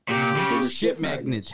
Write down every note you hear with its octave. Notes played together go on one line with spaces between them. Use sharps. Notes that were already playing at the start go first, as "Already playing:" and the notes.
A#2 G4
C#3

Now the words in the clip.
Mm-hmm. Okay, they're Shit shit, magnets.